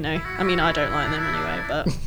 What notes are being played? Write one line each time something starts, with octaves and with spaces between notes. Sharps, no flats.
E4
F#4
E4
F#4
E4
E4
E4
D4
E4
D4
E4